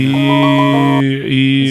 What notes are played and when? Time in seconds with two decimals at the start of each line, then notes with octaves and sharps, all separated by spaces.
0.14 G#3 D#4 A#5
0.29 B5
0.43 C#6
0.58 B5
0.73 A#3 D#4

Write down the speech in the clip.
E.